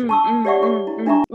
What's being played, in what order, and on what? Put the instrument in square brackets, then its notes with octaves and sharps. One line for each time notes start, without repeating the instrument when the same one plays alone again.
[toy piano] A5 C#6 E6
G4 C#5 D5 E5 F#5 C#6
C#6
E4
D4 D#4 E5 A#5 C#6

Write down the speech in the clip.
うんうんうんうん。